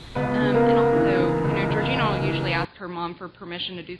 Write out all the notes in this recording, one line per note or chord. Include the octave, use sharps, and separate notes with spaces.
C#2 B3 B4
C#3
A#3 A#4
C#3
E3
C#3
C#2
C#2
C#2
E3